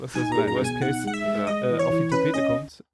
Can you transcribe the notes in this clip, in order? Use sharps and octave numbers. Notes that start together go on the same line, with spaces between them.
D#4 G#5
A#5
G#4
A#5
B2
G#5
D#4 F#5
G#3 F#5
E5
G#3
G#3 D#5
E3
C#5
E3
C#4 B4
C#4 D#5